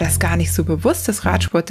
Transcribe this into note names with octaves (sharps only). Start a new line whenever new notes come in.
F1
F2